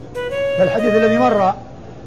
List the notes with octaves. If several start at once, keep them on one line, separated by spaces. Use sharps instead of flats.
B4
C#5
D#5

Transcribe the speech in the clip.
كالحديث الذي مر